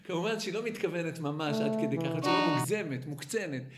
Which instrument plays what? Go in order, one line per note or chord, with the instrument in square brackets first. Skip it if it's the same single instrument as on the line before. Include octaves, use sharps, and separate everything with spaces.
[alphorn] A3
E3
[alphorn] D4 [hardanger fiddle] D#4 F#4